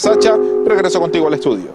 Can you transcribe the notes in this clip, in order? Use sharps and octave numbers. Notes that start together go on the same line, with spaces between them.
C4 F#4 G#4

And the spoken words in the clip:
Sacha, regreso contigo al estudio.